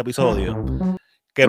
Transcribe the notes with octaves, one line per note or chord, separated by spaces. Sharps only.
F3
B1
A2
C2
F#3